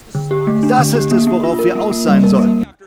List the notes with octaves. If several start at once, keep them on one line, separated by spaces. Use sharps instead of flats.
D3
G4
A3
D4
D3
G4
A#3
A#3
F4
A#4
A#3
A#3
G3
A#4
A#3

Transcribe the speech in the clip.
Das ist es, worauf wir aus sein sollten.